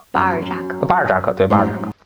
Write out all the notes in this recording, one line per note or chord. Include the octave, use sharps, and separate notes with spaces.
F#2
F#2
G#2
F#2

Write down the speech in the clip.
巴尔扎克，巴尔扎克，对，巴尔扎克。